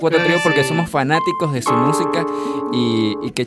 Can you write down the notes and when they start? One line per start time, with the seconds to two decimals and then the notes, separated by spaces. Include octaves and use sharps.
0.12 D5 A5
1.15 C6
1.66 D4 G#4 A4 C6 C#6